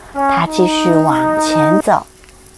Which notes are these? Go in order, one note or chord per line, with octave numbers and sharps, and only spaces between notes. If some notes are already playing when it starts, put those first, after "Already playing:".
C#4
D#4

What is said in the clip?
他继续往前走。